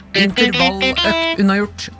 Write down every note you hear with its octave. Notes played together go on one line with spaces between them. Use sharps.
G3
B3
B3
C4
C4
F4
E4